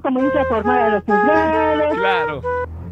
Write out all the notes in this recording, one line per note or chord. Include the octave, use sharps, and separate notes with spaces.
C5
A4
G#4
G#4
A4
A4
A#4
B4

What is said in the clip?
Como dice, formar a los juzgados, Claro.